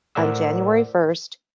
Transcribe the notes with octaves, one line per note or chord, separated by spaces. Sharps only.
A2 A#4 C5 D5 F#5 E6